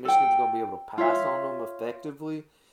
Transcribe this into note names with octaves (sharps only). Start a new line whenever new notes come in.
A4 G5
F4 C#5 E5